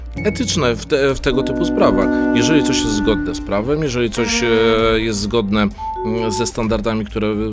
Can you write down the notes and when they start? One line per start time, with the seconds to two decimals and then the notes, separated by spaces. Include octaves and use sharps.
0.15 B1 F#2 E3 C#4 C#7
1.31 B2 D4
4.17 A#3
5.78 A5
5.96 F#4
6.19 A5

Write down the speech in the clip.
etyczne w, te, w tego typu sprawach. Jeżeli coś jest zgodne z prawem, jeżeli coś e, jest zgodne mm, ze standardami, które